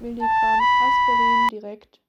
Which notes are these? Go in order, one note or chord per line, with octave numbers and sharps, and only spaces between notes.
A5
B5